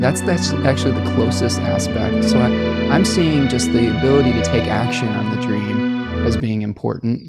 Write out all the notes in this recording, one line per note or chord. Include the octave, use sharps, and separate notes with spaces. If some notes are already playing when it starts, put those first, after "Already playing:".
Already playing: F#2 F#3 B3 A5
F#2 D3 B3 D5
E2 B2 A3 D5
B4
D5
D5
E2 E3 B3 F#5
F#5
D5
B4
B2 B3
E2 B2 A3 D5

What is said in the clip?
That's that's actually the closest aspect. So I, i'm seeing just the ability to take action on the dream as being important.